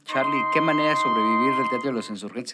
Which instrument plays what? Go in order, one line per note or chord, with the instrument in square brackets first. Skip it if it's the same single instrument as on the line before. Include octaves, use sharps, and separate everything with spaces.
[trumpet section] D#4 C6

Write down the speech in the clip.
Charlie, qué manera de sobrevivir del Teatro de los Insurgentes